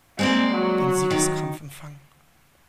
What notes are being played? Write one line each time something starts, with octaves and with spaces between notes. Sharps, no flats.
G#3 A#3 C4 D5
F#3
D#3